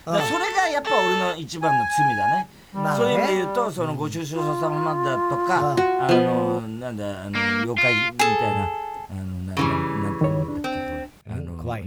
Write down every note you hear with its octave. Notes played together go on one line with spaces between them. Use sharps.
A4
A4
G#5
G3
F4
F#4
F3 B3
A#3
F4
G#4 A4
C#3 E3 G3
D#3 C#5
D4
C4